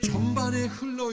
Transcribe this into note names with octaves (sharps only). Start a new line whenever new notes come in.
G#3
C#3
G#2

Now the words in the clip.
전반에 흘러